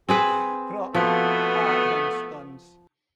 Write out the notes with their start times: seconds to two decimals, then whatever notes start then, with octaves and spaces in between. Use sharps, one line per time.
0.09 C4 G#4 B4
0.95 B2 F3 A3 B3